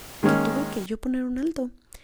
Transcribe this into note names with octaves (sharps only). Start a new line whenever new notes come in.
D#3 G#3 A#3 C#4